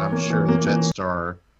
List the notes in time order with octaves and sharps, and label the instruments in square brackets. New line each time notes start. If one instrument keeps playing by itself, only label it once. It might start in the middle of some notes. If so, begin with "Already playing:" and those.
Already playing: [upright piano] E3 C#5 C#6
A#3
E3
A#3
E3